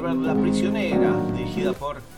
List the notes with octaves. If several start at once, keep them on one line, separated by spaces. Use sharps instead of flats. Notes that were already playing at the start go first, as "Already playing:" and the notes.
Already playing: C3 E3
G#2 D#3 G#3 C4
D#3 F#3 A#3 D4 F#4
F#3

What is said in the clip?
ver La prisionera, dirigida por